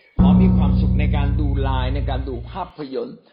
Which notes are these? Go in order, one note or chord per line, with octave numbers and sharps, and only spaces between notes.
A#1 E2 F#3